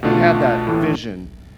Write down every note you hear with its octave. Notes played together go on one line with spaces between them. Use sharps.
B2 A3 D4 F4
A2 E3 A3